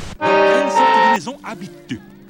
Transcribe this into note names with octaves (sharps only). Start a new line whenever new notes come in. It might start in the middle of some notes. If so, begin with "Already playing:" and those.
G3 C#4 D#4
C4 A4 A#5